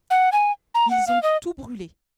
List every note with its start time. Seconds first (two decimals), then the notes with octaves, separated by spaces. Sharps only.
0.10 F#5
0.33 G#5
0.75 A#5
0.91 F#5
1.07 F5
1.23 D#5